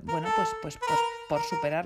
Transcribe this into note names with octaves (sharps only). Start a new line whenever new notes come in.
A#4
A4
B4
A#4
A#4
A#4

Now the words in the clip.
bueno, pues, pues, pues por superar